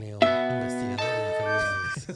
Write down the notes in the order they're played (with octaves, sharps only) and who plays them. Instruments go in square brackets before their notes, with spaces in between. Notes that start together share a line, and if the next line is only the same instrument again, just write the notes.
[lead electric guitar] B2 B3 [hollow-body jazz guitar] E5
[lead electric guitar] A4 A5 [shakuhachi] D#5
[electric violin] D6 G6